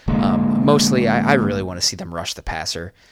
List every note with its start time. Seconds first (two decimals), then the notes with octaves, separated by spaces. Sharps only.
0.08 A1 D3 G#3 A#3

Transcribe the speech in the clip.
Um, mostly, I, I, really want to see them rush the passer.